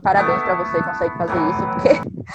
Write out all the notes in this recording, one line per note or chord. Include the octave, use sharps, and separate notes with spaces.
A3 B3 E4 A4
A2 E3 F#3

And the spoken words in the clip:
Parabéns para você que consegue fazer isso, porque